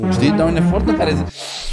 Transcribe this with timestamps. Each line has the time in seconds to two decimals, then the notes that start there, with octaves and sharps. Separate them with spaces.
0.03 F#3
0.16 A#2
0.27 G#3
0.41 C2
0.59 F3
0.71 C2
0.87 D#4
0.99 G2
1.11 F2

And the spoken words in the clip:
Știi? Dar un efort în care zic...